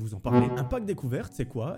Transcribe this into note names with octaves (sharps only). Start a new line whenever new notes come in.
B2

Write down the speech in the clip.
vous en parler. Un pack découverte, c'est quoi?